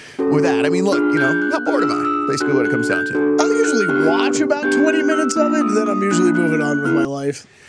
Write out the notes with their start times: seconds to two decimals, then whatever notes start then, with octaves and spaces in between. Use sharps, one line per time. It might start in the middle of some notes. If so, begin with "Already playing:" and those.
0.19 C#4 F#4 A4
0.92 D4 F4 G#4 F6
1.17 G6
1.42 F#6
1.66 D4 F4 G#4 F6
1.79 E6
1.92 D#6
2.05 E6
2.41 D4 F#4 A4 F#6
2.65 F#6
2.90 G6
3.15 D4 F#4 A4
3.39 F6
3.52 F6
3.64 F#6
3.80 F6
3.88 B3 D4 G4 F#6
4.62 B3 D4 G4 G6
4.87 F#6
5.11 E6
5.36 A#3 E6
5.39 D4 F4
5.61 D#6
5.86 D#6
6.11 A#3 D4 F4 F#6
6.35 F#6
6.61 F#6
6.84 B3 E4 G#4 F6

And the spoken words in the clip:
with that. I mean, look. You know, how bored am I? Basically, what it comes down to. I'll usually watch about 20 minutes of it, and then I'm usually moving on with my life.